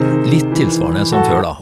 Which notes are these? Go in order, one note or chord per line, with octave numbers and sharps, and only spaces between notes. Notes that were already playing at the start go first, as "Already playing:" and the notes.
Already playing: C3 D#3 G#4 C5
D#3
D#3
E3
E3
E3
A2 F#4 A4